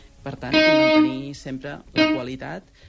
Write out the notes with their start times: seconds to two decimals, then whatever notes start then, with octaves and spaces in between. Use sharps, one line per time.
0.54 D#4
1.98 D#4